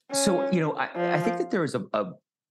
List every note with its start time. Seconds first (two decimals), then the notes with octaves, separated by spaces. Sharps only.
0.11 C#4
0.97 F3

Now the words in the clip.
so, you know, I, I think that there is a, a